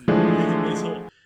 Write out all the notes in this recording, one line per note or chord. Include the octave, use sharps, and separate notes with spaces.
D3 E3 F3 G#3 A3 D4